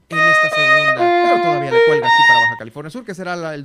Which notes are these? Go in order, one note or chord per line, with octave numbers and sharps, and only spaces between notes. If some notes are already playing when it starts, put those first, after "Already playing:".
D#5
D#5
F4
A#4
A#5